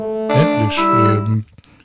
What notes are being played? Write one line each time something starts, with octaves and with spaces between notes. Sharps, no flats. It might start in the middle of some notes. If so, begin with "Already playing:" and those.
Already playing: A3
D4
G3 E4